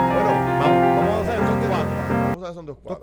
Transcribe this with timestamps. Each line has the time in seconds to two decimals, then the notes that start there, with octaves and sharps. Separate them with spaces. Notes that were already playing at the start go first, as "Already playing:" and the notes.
Already playing: C2 C3 F3 C4 F5 G#5 A#5
0.10 D5
0.28 C2 G4
0.47 F4
0.65 C3 F3 C4 F4
0.82 G4
1.02 F2
1.38 C3 G3 A#3
1.73 F2
2.10 C3 G3 A#3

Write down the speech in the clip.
Bueno, vamos, vamos a hacer estos sondear cuatro. Vamos a hacer son dos Estos cuatro.